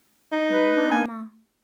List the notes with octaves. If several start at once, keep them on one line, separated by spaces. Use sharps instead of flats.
D#4
B4
D4
A#3 G#5